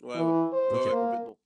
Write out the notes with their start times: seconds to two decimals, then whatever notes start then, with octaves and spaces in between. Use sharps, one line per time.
0.15 E3
0.53 C5
0.92 A#3